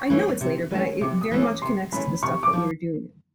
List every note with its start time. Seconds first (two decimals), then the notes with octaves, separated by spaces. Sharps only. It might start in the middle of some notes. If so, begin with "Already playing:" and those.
Already playing: C#6
0.10 E3 A3 C#4
0.41 C3
0.71 E3 A3 C#4
1.01 C3 D6
1.21 D#6
1.31 E3 A3 C#4
1.42 D6
1.62 C3 C6
1.92 E3 A3 C#4 B5
2.23 C3 C#6
2.43 D6
2.53 F3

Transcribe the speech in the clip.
i know it's later but I, it very much connects to the stuff that we were doing